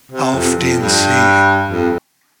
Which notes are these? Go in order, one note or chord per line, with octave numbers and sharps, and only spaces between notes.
C3
F2
F2
G2
F2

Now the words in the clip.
auf den See.